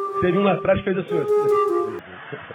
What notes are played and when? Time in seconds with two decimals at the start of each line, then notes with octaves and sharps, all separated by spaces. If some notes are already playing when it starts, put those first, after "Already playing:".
Already playing: G4
1.09 G#4
1.29 G#4
1.49 G4
1.69 F4